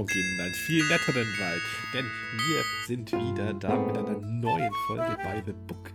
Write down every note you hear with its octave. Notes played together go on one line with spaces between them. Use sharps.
G#6 C7 E7
D#6 F#6 A#6 B6 F7
C#7
D#6 B6 C#7 G7
G2 F4
G#2 A3 B3 C4
A5
F5
C#6
E4
G4